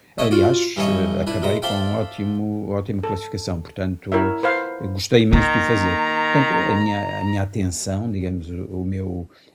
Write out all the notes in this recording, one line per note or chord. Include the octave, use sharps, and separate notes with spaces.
A3 C#5 D#5 E5
F4 F#4 D5
G2 E3 C#4 A4 D#5 C#6
D4 E4 B4
B2 G#3 E5 A#5
A4 C5 D5 E5 F5 G5
A4
E4 A#4 C#5 E5
B4 C5 F5
D#3 A#3 A#5